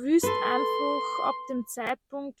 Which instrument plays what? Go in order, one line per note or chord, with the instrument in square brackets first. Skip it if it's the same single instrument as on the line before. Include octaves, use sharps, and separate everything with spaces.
[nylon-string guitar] A4 B4 [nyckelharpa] C6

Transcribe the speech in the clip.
willst einfach ab dem Zeitpunkt,